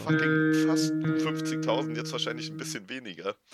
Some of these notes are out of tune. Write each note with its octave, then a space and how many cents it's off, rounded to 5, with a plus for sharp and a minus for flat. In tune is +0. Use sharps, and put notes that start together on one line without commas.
D#3 +10
D#3 +20